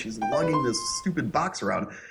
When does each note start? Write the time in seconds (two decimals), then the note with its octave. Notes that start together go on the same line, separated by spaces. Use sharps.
0.22 G5
0.32 D5
0.43 B4
0.53 C6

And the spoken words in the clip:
she's lugging this stupid box around.